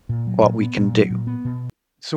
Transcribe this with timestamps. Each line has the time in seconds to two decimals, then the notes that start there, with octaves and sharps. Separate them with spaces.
0.09 A#2
0.27 F#3
0.43 A#2
0.60 B3
0.78 A#2
0.94 F#3
1.10 A#2
1.27 B3
1.45 B2